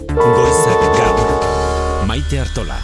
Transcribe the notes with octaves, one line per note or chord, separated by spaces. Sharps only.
G#3 C#4 F#4 A4 A#4 B5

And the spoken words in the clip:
Goizak Gaur. Maite Artola.